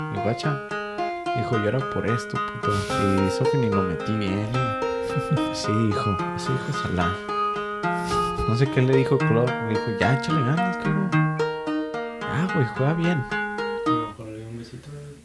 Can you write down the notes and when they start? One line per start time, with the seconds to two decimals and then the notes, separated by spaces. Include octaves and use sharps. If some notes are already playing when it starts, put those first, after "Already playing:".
Already playing: D#3
0.16 F4
0.43 G#3
0.71 G#3
0.98 F4
1.26 F4
1.53 G#3
1.80 G#3
2.08 G#3
2.35 G#3
2.63 G#3
2.90 C4
3.17 A#4
3.45 A#4
3.72 G#3
4.00 C4
4.27 D#4
4.54 C4
4.82 A#4
5.09 C4
5.37 D#4
5.64 G#3
5.91 G#4
6.19 F3
6.46 G#3
6.74 G#3
7.01 G#3
7.29 G#4
7.56 G#3
7.83 F3
8.11 G#4
8.38 G#4
8.66 D#4
8.93 A#4
9.20 D#3
9.47 A#3
9.75 A#4
10.02 A#3
10.30 D#4
10.57 A#3
10.85 D#3
11.12 D#3
11.39 A#4
11.67 D#4
11.94 A#3
12.21 G#3
12.49 G#3
12.76 G#3
13.04 G#3
13.31 G#3
13.58 A#4
13.86 D#4